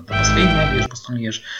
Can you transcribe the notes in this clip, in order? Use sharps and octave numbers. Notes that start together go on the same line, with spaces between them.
G#1 G2 E5 G5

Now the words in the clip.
Это последняя Леж Барстон Леж.